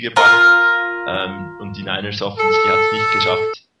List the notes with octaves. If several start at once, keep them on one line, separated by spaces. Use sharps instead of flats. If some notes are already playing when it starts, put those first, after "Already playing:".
F4 A#4
A4